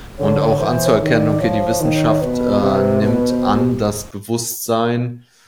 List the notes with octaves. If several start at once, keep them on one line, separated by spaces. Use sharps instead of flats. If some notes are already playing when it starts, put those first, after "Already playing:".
D3 C#5
E3 C5
C#5
D#3
D5
F3 C#5
C#5
D#3
C#5
B2 B4
C3
B2 B4
C5
G4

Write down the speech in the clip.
und auch anzuerkennen, okay, die Wissenschaft äh, nimmt an, dass Bewusstsein